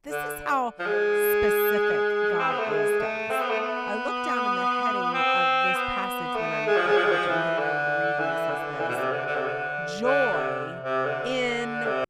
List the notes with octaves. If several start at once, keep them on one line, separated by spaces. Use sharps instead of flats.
D3
F3
G#3
C4
B3
A3
G#3
A3
C4
B3
A3
B3
C4
B3
A3
G#3
F3
G#3
F3
G#3
F3
E3
D3
E3
D3
E3
B2
C3
D3
D3
C3
D3
D3
C3
C3
D3
C3